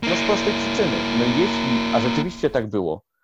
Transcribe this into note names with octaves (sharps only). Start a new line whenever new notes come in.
A#3 E4